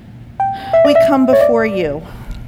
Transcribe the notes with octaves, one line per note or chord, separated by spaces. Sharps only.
G5
E5
D5
E5
C#5
D5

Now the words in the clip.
we come before you.